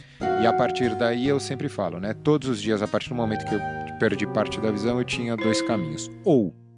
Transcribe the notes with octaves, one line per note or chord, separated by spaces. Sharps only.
F#4 F5
D#2 G5
C3 F#3 B3 G4
E4 C5